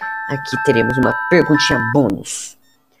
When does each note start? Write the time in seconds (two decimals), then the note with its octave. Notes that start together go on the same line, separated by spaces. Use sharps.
0.01 A5 E6 G6 A6
0.53 A5 E6 G6
0.75 G6
1.04 B5 E6 G6
1.54 B5 E6 G6 A6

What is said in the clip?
aqui teremos uma perguntinha bônus.